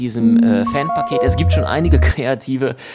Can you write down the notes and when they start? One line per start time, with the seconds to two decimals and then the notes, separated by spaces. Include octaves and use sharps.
0.20 A#3
0.66 C#6
0.89 F5
1.12 B4
1.27 F2
1.53 D#5
1.85 D#2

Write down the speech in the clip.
diesem äh, Fanpaket. Es gibt schon einige kreative